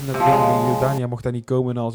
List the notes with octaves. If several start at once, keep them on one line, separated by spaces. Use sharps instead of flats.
C3
F3
C#3
G#3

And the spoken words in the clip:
En dat, ik weet niet, Jordania mocht daar niet komen en alles.